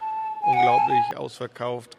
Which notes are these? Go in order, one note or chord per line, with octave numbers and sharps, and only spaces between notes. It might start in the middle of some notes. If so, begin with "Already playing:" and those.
Already playing: A5
G#5
F#5
G#5
A5
G#5